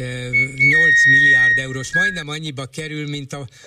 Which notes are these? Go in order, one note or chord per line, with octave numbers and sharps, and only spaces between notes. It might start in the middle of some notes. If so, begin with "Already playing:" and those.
C#7
C#7
A#6
G#6